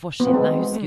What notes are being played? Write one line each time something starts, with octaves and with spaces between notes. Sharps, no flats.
B3
C4
G#3